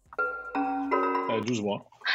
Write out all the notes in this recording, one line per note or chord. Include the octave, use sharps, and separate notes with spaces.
B4
C#4 A#5
F#4 A#4 C#5 B5
A#5
B5